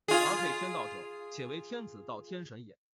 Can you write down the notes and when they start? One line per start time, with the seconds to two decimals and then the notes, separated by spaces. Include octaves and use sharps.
0.08 F4 G#4